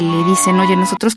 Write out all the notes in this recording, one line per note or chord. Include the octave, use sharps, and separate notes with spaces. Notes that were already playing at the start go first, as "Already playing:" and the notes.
Already playing: G2
C#6
B5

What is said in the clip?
le dicen, oye, nosotros